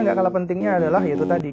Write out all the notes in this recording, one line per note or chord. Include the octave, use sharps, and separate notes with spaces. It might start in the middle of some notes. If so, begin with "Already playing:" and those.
Already playing: A#2
G#2
F2
F#2
F#2